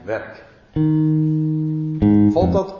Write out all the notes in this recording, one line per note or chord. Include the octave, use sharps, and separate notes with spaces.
D#3
G#2
F2